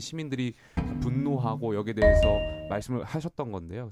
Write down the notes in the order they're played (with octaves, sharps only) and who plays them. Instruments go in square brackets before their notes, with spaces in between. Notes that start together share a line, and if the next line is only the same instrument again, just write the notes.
[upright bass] D3 B3
[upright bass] E1 C#2 [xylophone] D#5
[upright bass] D#2 [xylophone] F7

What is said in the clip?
시민들이 분노하고 여기에 대해서 말씀을 하셨던 건데요.